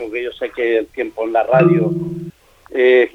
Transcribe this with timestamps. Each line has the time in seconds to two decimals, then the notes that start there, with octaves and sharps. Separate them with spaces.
1.53 D#3
1.56 F3
1.60 F4
1.63 E4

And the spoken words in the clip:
porque yo sé que el tiempo en la radio es